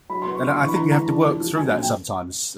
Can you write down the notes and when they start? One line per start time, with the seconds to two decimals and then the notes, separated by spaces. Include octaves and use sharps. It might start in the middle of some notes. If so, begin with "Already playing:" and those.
0.10 F#3 B5
0.22 B3 C6
0.34 C#6
0.43 D4 C6
0.59 E3 C#6
0.68 B5
0.75 E3 A#5
0.92 E3 A#5
1.08 D4 A5
1.25 F3
1.41 F3
1.57 F#3 G#5
1.74 A#2
1.83 G5